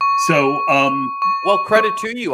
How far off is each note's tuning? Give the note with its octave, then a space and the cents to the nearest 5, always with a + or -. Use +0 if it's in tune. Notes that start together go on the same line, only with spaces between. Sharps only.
C#6 +5
C#6 +0